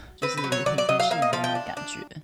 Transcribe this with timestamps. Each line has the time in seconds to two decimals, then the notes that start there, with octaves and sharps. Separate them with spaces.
0.22 C4 B4
0.37 B4
0.44 F#3
0.52 C#5
0.66 F#3 D5
0.78 D5
0.89 F#3 D#5
1.00 F5
1.11 A#3 F5
1.22 D#5
1.33 F3 F5
1.44 G5
1.55 D4
1.77 D4